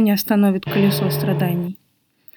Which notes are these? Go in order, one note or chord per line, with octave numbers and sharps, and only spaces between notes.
D3 F4 F#4 G#4 D5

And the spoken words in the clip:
не остановит колесо страданий.